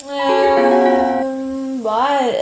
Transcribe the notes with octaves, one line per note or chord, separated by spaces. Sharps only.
B5
F#4 A4 A5
G#4 G#5
B3 F4 F5
F#4 F#5
F4 F5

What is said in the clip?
Euh, bah,